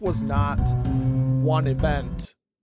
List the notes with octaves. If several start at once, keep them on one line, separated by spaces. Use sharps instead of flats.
A2
G2
B2
C3
D3
F#3
E3